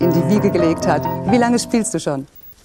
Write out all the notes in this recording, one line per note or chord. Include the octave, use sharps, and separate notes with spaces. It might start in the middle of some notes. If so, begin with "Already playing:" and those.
Already playing: C3
F3
G1
F2 D#5
C3 D#5
F3 A#5
G1 G5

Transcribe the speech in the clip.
in die Wiege gelegt hat. Wie lange spielst du schon?